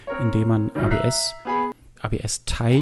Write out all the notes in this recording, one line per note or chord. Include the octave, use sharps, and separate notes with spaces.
C4 A#4 C#5
D#3 F#3 G3 E4 F4
E5 A#5 F#6 B6 C7
B3 G#4 B5